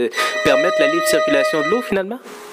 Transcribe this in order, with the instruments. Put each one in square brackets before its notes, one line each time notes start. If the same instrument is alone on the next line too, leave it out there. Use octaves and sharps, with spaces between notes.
[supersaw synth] D#5 B6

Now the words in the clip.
permettre la libre circulation de l'eau finalement?